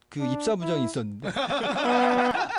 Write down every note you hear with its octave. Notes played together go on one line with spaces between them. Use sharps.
D4
E4
B3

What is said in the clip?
그 입사 부정이 있었는데.